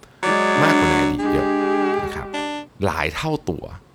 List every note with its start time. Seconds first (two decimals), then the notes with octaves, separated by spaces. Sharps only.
0.23 F#3 G#3 D5
0.55 D4
1.19 G#3 G4 G#4
2.34 D4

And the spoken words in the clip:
มากกว่าในอดีตเยอะนะครับหลายเท่าตัว